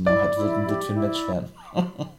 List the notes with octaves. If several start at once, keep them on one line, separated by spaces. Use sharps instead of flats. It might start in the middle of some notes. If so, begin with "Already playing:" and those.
E4 D5
E4
G4
E4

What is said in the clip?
Na, was wird denn das für ein Match werden?